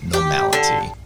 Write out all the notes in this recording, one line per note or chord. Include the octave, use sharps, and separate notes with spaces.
G4
D3